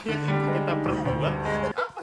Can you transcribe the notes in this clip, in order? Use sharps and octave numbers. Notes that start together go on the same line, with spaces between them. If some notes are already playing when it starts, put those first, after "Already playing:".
D3
G3
G#3
D#4
D2
D2
G2
G#3